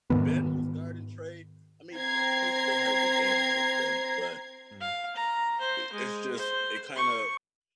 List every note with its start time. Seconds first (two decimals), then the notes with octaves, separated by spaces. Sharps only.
0.10 G#2 D#3 B3
1.94 C4 A#5 G#6 C7
4.80 F5
5.15 A#5
5.60 C5
5.92 G#3
6.37 C5
6.96 C#6